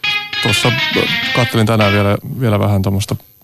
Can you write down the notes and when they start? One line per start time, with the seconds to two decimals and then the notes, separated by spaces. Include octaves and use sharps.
0.04 G#4
0.34 G#4
0.49 F4
0.64 E4
0.79 D#4
0.94 B3
1.08 A#3
1.23 C4
1.81 E4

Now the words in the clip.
Tuossa kattelin tänään vielä, vielä vähän tuommoista